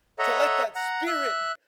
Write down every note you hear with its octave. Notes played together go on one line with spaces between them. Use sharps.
A4 C#5 D#5 E5 F#5 A#5
F#5 A#5
E5 F#6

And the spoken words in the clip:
to let that spirit